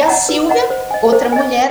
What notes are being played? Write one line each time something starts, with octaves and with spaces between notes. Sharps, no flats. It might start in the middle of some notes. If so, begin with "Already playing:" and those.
D#5 F#5 A#5
B4
D#5 F#5 A#5
C5
D#5 G#5
C5
D#5 G#5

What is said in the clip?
a Silvia Outra mulher,